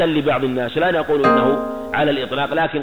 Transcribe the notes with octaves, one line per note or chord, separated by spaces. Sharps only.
A#3 C4 G#4 D#5